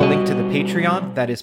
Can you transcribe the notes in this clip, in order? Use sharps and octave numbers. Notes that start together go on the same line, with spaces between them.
B2 G3 F#4 D#5